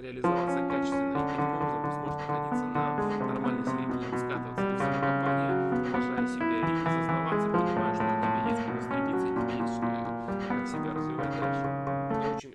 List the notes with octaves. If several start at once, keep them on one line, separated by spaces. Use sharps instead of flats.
F3
C#4
C#4
C#4
D3
D3
D3
D3
D3
D3
B3
D3
G#3
C3
B3
C3
B2
B2
B2
G3
C#3
C#3
C#3
F#3
B3
B3
B3
E4
E3
E3
E3
G#3
F3
A2
A2
A2
A#3
B2
C#4
F#3
A#2
A#2
A#2
A#2
G3
B3
D#3
D#3
C#3
C#3
C#3
C#3
A3